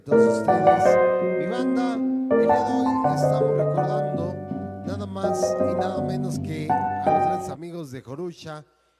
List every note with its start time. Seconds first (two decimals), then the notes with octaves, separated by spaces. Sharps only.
0.11 A2 A#4 D5
0.48 F#3 D5 F#5
0.67 D5 F#5
0.85 F#3 C5 D#5
1.21 F#3
1.58 C4
1.95 C4
2.31 A2 A#4 D5
2.49 F#5 A5
2.67 C4
2.86 A5 C6
3.04 D3 D5 F#5
3.23 C5 D#5
3.40 D3 A4 C5
3.59 C5 D#5
3.77 F#3 D5 F#5
4.14 G2
4.51 G2
4.87 G2
5.23 F#3 D#5 G5
5.42 C5 D#5
5.60 G2 C5 D#5
5.78 D5 F#5
5.97 G1
6.34 G2
6.70 G2 F#5 A5
7.06 F#3 D#5 G5